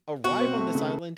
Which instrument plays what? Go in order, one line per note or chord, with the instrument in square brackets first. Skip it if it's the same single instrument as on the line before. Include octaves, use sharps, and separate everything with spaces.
[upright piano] B2 [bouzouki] F#4
[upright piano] C4
A3
C#3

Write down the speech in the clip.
arrive on this island